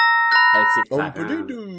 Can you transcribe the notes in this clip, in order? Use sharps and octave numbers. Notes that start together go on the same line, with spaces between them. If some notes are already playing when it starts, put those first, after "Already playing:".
Already playing: A#5 E6 A#6
B5 F#6 A#6